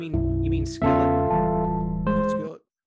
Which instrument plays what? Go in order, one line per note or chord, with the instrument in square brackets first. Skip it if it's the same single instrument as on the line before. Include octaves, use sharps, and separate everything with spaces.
[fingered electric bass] B1 F#2 [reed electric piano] E4
[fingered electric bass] E2 C#3 G#3 [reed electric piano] B3 C#4 [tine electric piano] F4 A4 E5
[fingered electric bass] D1 E3 G3 [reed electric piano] A5
[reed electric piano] G#3 [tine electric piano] C5